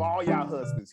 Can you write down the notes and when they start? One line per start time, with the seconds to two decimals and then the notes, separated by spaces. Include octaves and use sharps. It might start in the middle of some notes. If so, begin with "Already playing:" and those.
Already playing: G2
0.27 E3 G3 D4
0.63 B2 D3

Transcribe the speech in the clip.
all y'all husbands